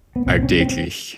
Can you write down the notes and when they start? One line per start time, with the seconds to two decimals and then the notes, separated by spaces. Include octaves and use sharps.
0.16 B3
0.26 C2 A#2 C4
0.43 C#4
0.61 C4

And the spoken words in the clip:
alltäglich.